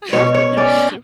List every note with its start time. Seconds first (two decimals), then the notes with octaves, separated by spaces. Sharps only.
0.13 B2 C#5
0.34 C#5
0.57 C#4 D5